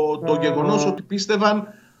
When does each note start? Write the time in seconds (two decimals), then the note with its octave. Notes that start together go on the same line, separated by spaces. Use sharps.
0.22 E3
0.56 D3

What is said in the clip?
το γεγονός ότι πίστευαν